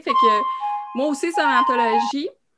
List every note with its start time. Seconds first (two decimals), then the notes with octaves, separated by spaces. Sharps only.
0.09 C#6
0.14 C6
0.61 G#5
1.34 G#5
1.44 A#5
1.54 C6
1.77 A#5
1.92 G#5